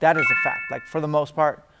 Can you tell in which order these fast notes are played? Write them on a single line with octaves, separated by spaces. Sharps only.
F6 C#7 E7 C6 A6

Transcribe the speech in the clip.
That is a fact. Like for the most part,